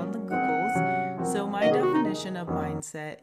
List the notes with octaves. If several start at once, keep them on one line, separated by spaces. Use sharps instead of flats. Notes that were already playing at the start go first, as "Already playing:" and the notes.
Already playing: A#2 F#3 C#4
D#3 G#3 C4 F#5
C3 F#3 C#4
F3 C4 F#4 A#4
C3 D#3 A#3 C#4 F#4 D#5
G#4
F#4
D#4
D#3 G#3 D#4
F2 D#3 A#3 C#4 F#4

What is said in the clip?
on the Googles. So, my definition of mindset